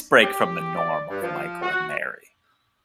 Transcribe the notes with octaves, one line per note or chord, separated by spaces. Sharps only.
G4
D5
G2
F3
F#4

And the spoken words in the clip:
break from the norm of Michael and Mary.